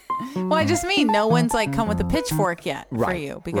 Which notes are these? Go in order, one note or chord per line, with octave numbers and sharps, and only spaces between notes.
C6
F#3
G#2
F5
D4
A5
E3
A5
C#3
F2
B4
D#3